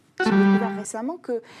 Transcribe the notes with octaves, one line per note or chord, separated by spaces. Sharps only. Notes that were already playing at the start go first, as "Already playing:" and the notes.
F#4
A3
G3